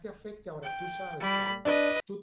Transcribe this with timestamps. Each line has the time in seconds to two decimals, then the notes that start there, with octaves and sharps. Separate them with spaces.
0.63 G5
1.20 G3 B5
1.65 D4 B4 D#5